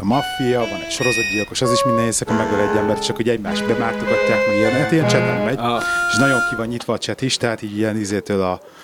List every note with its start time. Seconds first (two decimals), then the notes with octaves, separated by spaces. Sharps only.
0.11 F#5
0.59 E4
0.99 A#6 D#7
1.64 C#5
2.27 E2 A3 A#3 A4
2.68 C#3 G#3 G5
3.46 G#3 B4
4.05 C5
4.64 A2 F#5 A6
5.01 B2 F3 G#3
5.72 F4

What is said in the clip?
A maffia, van egy sorozatgyilkos, az is minden éjszaka megöl egy embert, csak hogy egymást bemártogatják, meg ilyen, hát ilyen cseten megy, Ah. és nagyon ki van nyitva a chat is, tehát így ilyen izétől a